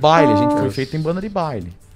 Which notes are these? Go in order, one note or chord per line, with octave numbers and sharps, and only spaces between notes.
D4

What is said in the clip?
baile, a gente foi. Uhum. feito em banda de baile.